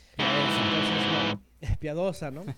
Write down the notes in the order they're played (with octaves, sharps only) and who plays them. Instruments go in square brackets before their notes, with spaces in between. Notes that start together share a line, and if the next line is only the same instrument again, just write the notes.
[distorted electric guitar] G#2 E3